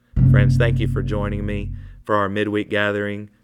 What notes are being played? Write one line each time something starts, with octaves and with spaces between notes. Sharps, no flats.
F#1 C3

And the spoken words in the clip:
Friends, thank you for joining me for our midweek gathering.